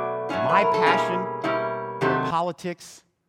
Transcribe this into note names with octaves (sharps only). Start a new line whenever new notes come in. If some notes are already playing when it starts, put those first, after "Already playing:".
Already playing: B2 F#3 A3 D5
B2 F#3 A3 C#4 E4
B4
A#4
A4
B2 G3 A#3 C#4 E4 G#4
B2 G3 A#3 C#4 E4
C3 D#3 F#3 A3 C4 G4